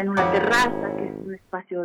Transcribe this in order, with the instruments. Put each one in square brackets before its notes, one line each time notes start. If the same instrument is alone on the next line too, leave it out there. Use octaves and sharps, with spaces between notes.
[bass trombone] G#1 [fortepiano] F2 F#5 D6 [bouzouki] F#3 E4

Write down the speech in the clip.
en una terraza, que es un espacio